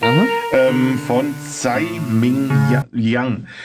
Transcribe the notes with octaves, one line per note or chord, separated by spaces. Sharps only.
A#4
D3
A2
C#3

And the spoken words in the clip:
Ja, ähm, von Tsai Ming Ya- Liang.